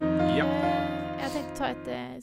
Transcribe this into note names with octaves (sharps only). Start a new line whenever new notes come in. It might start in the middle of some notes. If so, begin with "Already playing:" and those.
Already playing: F2 D#3 D#4
F4
F4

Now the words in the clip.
Ja. Eh, jeg har tenkt å ta et eh,